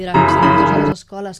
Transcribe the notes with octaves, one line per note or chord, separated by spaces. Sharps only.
F#2 C#3 E3 A#5
B5
F#2 C#3 E3 B5
D3